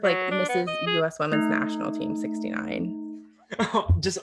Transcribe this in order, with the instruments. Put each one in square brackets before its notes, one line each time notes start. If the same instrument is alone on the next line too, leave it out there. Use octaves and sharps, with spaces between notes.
[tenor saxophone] F#3
D4
B3
D#5
G#4
[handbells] A3 D#4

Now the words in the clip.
like Mrs. U.S. Women's National Team sixty nine. Just